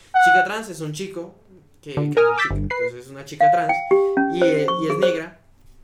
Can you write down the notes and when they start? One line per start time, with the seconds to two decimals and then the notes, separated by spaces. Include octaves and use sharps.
0.15 F#5
1.97 D3
2.17 A#4 G#5 D#6 F6
2.38 D6 E6 G6 A6 B6
2.51 G1
2.70 B4 C7
3.41 F5
3.69 G5
3.91 G4
4.17 C#4
4.42 C5
4.68 C#6
4.90 G#4
5.03 C5